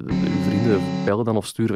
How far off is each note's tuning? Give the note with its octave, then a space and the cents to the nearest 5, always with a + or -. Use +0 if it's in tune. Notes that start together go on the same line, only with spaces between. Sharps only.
D3 +0 F#3 -10 C4 +25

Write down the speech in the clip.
uw vrienden bellen dan of sturen.